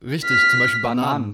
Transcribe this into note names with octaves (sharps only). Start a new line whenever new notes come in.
F6 B6